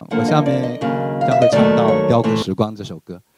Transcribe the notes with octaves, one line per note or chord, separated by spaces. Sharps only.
D3 F3 A#3 F#5
D#5
D5
D#5
D#2 C#3 F#3 A#3
F5
E5
D#5
D#2 D#3 F#3 A3 D5
C#5
A2 E3 A3 C5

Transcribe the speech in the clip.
我下面将会唱到《雕刻时光》这首歌，